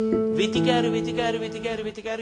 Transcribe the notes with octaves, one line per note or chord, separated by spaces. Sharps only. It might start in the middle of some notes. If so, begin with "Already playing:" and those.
Already playing: A3
A3
E3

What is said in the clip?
వెతికారు వెతికారు వెతికారు వెతికారు.